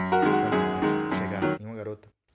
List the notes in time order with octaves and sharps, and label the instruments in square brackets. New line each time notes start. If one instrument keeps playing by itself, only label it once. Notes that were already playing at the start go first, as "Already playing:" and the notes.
Already playing: [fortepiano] F#2
F#4 A#4
D#3 G#3
F#4
F#2 G#4
D#3 G#3
F#2
D#3 F#3